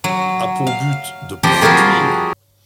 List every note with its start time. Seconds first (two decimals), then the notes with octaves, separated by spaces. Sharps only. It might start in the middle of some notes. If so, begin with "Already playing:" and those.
0.04 F#3
0.67 F5
1.43 F2 F3 G4 G5 A#5
1.61 F3 G3 F4 F#4 G#4 A#4